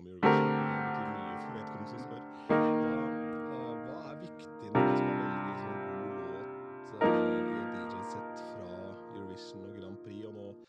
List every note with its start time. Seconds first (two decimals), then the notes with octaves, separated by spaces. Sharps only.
0.23 D3 A3 C4 G4 A#4
2.49 D#3 A#3 D#4 A#4
4.75 C3 G3 D4 F4 A#4
7.01 F3 A#3 D#4 A#4